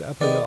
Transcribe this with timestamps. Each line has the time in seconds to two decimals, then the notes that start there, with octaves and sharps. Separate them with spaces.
0.21 D#3 G#3 B3 D#4 D5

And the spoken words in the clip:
Apple ja